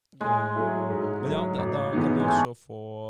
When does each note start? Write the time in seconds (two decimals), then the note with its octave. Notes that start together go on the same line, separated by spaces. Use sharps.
0.20 A2 G#3
0.56 F#3 A3 E4
0.90 G#2
1.25 F#3 A3
1.58 A1
1.93 G#2 E3 B3 D#4
2.20 G#3
2.28 A3